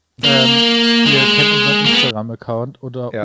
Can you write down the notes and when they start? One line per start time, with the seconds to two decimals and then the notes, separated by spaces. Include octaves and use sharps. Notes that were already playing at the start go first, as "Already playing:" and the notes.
0.24 A#3
1.06 G#3
1.86 A#3
1.94 B3